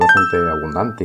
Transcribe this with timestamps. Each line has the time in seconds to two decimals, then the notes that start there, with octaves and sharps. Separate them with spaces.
0.01 A5
0.09 G6
0.17 E6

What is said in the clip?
bastante abundantes,